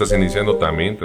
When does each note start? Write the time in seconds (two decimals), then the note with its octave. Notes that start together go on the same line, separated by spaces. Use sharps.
0.09 G3 C5
0.48 G3 A#4
0.68 G#4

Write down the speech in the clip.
estás iniciando, también te